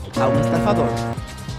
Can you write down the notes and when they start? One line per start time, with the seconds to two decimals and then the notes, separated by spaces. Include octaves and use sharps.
0.16 A#2 C#5
0.34 A#2
0.52 A#2
0.69 A#2
0.86 A#3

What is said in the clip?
a un estafador.